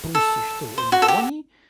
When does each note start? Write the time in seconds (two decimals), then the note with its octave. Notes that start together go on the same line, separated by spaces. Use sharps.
0.15 A4
0.78 C5
0.92 F#4
1.02 A4
1.08 G4